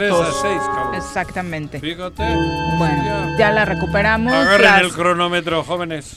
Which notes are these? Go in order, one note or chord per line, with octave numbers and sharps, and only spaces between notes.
G3 C#4 G#4 C#5
D2 E3 A5 G6
A6